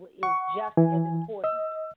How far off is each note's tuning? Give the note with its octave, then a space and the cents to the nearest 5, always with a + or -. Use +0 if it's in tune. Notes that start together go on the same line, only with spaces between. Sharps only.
F#5 +10 C#6 +15
E3 +0 G#5 +0
D#5 +25 E6 +25